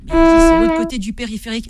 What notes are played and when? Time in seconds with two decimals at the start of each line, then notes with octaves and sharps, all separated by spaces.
0.12 E4